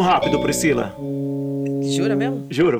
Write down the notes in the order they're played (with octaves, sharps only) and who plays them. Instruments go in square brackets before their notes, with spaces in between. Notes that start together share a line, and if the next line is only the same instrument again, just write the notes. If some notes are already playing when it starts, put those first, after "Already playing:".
[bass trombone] B1 [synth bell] C#5 D5 A5
[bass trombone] C#3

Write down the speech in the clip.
rápido, Priscila. Jura mesmo? Juro,